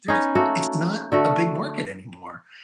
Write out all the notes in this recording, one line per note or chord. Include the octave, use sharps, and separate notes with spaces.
B3 C#4 D#4
A3 A#3 F#4
D3 A3 F#4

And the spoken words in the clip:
There's it's not a big market anymore.